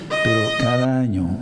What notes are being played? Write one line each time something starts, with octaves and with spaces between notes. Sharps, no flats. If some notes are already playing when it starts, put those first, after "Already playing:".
D#5